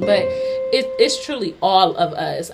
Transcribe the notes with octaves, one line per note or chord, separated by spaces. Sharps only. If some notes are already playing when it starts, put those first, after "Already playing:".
C5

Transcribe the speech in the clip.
But it, it's truly all of us.